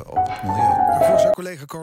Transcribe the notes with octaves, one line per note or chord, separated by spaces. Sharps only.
F#5
A5
G#5
G5
F#5
F5
E5
D#5